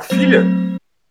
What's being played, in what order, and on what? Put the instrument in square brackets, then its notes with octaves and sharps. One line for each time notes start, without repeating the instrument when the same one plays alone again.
[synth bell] F#3 A3 C4 C5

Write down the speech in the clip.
filha?